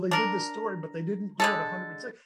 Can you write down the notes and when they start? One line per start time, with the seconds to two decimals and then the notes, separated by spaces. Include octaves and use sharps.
0.11 D4 A#4
1.40 D3 G#3 A4